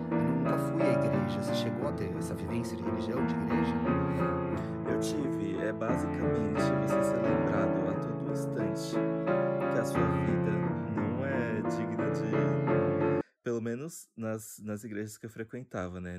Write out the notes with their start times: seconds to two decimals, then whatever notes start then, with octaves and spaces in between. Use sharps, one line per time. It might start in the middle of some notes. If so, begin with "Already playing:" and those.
Already playing: E2 E3 A#3 D4
0.11 E2 E3 A#3 D4
0.45 C#3 G3 C#4 E4
0.79 C#3 G3 C#4 E4
1.13 A#2 G3 D4
1.47 A#2 G3 D4
1.81 F2 E3 A3
2.14 F2 E3 A3
2.48 A2 F3 A#3
2.82 A2 F3 A#3
3.16 E2 E3 A#3
3.50 E2 E3 A#3
3.85 F2 C#3 F3 C#4
4.18 F2 C#3 F3 C#4
4.52 A2 E3 A3 E4
4.85 A2 E3 A3 E4
5.20 E3 A3 E4
5.54 E3 A3 E4
5.88 F2 D3 A3 D4
6.21 F2 D3 A3 D4
6.55 C#3 G3 C#4 E4
6.89 C#3 G3 C#4 E4
7.23 E2 D3 G3 C#4 E4
7.57 E2 D3 G3 C#4 E4
7.92 C#3 E3 A3 C#4
8.26 C#3 E3 A3 C#4
8.59 E3 A3 C#4 E4
8.93 E3 A3 C#4 E4
9.26 C#3 G3 C#4 F4
9.61 C#3 G3 C#4 F4
9.95 F2 C#3 F3
10.29 F2 C#3 F3
10.62 G2 E3 A#3
10.97 G2 E3 A#3
11.30 E3 A#3 D4 F4
11.64 E3 A#3 D4 F4
11.98 C#3 E3 A3 D4
12.33 C#3 E3 A3 D4
12.67 G2 D3 F3 A3 C#4
13.01 D3 F3 A3 C#4